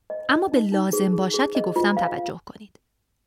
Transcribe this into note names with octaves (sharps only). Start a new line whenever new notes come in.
D#5
D#5
D#4
D#4
G#4
G#4
G#4
D#5
F4
F5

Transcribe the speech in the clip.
اما به لازم باشد که گفتم توجه کنید.